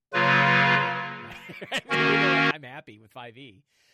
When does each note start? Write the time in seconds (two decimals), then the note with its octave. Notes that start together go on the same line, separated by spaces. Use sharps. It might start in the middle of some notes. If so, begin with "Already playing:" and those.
0.13 C#3 F#3 A#3 F4 B4
1.89 D#3 A#3 C#4 F#4 A#4